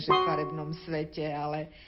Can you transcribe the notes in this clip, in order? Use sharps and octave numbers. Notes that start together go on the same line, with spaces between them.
F#4 C6 D#6